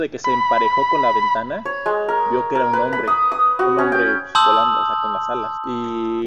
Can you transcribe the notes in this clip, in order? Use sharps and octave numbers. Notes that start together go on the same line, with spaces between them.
B5
C#5
G#3
A#4
A#4
B4
B5
D#6
D#6
F#4
C#4
G5
A5 C6 D#6 E6 G6 F#7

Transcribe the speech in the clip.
de que se emparejó con la ventana, vio que era un hombre. Un hombre pues, volando, o sea, con las alas. Y.